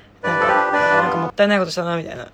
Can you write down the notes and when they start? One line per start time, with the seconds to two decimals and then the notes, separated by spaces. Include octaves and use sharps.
0.24 G2 B4 D5
0.39 F3 A4
0.48 G4 B4
0.56 D4
0.73 D4 B4 D5
0.90 G2
0.97 F4
1.06 B3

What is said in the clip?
なんかあなんかもったいないことしたなみたいな。